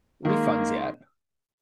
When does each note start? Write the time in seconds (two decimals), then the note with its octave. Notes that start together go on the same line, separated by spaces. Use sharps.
0.25 D#3 G#3 A#3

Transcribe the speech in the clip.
refunds yet